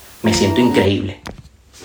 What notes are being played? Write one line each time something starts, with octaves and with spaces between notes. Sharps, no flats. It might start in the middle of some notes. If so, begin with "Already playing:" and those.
F3 A#5
E3
C3
D3